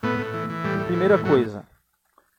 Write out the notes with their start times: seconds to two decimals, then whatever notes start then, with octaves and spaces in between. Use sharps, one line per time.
0.03 A2 B3
0.19 A2
0.34 E3
0.50 E3
0.64 A2 G3
0.80 A2
0.94 E3
1.10 A2
1.25 A2 F#3